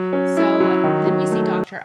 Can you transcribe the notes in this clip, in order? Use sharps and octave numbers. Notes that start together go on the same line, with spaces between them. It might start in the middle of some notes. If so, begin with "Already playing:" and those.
Already playing: F#3
C#4
E4
F#3
D#3
F#3
A3